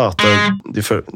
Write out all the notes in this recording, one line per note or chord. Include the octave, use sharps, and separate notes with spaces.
G#3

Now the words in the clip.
At de,